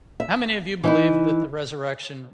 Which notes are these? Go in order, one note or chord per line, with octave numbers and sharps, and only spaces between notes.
E5
E3 D#4 E4